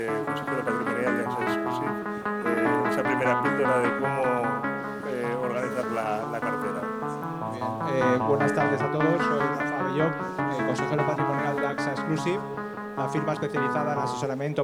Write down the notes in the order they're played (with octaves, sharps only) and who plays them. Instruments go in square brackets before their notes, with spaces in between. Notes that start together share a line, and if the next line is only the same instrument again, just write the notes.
[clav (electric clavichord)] D3 E4
D3 C#4
D3 C#4
A3 B3
G#3 C#4
G#3 D4
B2
F#4
G#3 E4
B2
G#3
G#3
G#3
G#3 E4
E4
B2 D4
G#3 E4
B2 D4
B2 B3
G#3 C#4
B2 B3
G#3 C#4
C#3 C#4
C#3 B3
C#3 B3
G#3 C#4
G#3
G#3
C#3
G#3
A3 C#4
A3
D3
D3
D3 B3
A3
A3
D3
E3
A2
A2
E3
A2 B3
A2
G#3 D4
A2 D4
D3 F#4
D3 D4
A3 B3
D3 C#4
D3 D4
F#3
D3 C#4
F#3
C#3 D4
A3 E4
C#3 F#4
C#3 F#4
C#3 E4
C#4
A3 D4
A3 C#4
C#3 D4
G#3 C#4
C#3
G#3
G#3
G#3
C#3
G#3
G#3
B2 B3
G#3
B2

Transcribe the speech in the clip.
consejero patrimonial de Access Exclusive. esa primera píldora de cómo organizar la, cartera. Bien. buenas tardes a todos. Soy Rafa Belloc, consejero patrimonial de AXA Exclusive, la firma especializada en asesoramiento